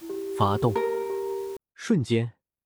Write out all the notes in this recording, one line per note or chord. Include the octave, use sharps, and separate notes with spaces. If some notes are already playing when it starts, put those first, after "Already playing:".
Already playing: E4
G4
G4
G4 A#4
G4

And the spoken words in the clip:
发动。瞬间，